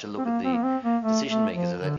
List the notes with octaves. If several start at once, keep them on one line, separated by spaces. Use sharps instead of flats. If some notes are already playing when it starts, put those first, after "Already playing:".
C4
A#3
C4
A#3
C4
A#3
A3
A3
F3
D3